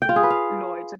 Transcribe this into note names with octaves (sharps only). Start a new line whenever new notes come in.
G5
F4
G#4
B4
F5